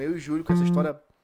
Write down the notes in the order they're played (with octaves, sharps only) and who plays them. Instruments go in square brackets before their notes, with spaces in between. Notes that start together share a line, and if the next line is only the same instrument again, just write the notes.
[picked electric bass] F3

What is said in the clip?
eu e o Júlio, com essa história